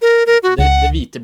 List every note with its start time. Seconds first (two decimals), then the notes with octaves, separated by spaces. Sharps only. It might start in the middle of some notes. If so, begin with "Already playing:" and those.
0.02 A#4
0.26 A#4
0.43 F#4
0.59 C#2 F#5